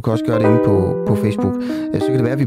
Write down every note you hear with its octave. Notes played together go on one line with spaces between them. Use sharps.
D#4
C5
D#4 G4 B4
F3
G#3
B3
D#4
D#4 G4